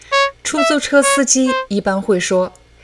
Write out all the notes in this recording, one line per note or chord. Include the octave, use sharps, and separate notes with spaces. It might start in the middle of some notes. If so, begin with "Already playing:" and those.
C#5
E5
C#5
C5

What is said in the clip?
出租车司机一般会说